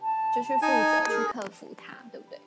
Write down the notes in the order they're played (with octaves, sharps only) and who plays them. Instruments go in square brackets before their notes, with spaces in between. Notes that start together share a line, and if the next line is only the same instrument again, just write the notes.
[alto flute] A5
[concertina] D#4 G#5
[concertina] G#4 [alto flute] A#4